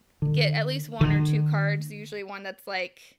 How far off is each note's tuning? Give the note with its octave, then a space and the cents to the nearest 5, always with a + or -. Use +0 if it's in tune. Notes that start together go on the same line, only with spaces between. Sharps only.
D3 +30
D3 +45